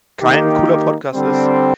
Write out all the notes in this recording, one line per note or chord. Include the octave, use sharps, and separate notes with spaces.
D#3 A#3 D#4 G4
D3 G3 C4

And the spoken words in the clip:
kein cooler Podcast ist?